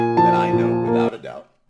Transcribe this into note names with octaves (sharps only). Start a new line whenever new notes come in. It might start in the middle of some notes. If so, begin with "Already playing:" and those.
Already playing: A#2 G#5
F3 A5
A#2
A#3